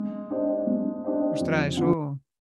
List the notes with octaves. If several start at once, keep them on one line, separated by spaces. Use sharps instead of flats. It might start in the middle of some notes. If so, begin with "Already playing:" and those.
Already playing: G#3
D4 G4 C5 D#5
G#3
D4 G4 C5 D#5
F2
D3 F3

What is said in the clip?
Ostras, eso,